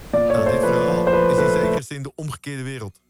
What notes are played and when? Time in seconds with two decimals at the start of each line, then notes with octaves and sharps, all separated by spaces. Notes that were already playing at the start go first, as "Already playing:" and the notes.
0.13 A#2 D5
0.30 C#5
0.38 A3
0.46 C5
0.63 F3 B4
0.88 F3
1.07 C5
1.13 F3 B4
1.38 A3 B4
1.63 A3